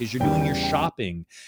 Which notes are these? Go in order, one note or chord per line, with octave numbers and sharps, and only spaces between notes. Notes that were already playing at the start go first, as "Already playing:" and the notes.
E2 C#3 G3 G5
G5
G5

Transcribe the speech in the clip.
as you're doing your shopping.